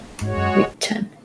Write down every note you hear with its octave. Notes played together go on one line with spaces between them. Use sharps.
G#2 G#3 F#4 C#5
F#2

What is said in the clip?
week ten